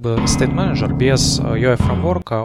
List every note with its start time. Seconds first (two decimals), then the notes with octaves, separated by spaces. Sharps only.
0.17 E1 C#2 D3
1.79 F2 G#3